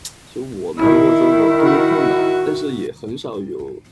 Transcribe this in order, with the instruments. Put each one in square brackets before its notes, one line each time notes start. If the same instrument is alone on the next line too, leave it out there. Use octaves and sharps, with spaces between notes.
[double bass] D#3 E4
[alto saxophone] F#4